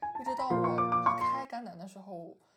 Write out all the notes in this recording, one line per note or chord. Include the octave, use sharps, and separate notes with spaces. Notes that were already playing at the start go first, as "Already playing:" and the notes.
G#5
A5
A#5
B5
A#2 F3 A#3 C6
C#6
D6
D6
C#6
C6